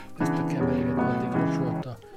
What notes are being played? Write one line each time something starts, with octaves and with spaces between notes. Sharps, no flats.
C#3 E3 B3 D4
E1 E2 C#3 G3 C#4
A1 A2 F#3 B3
C#2 C#3 E3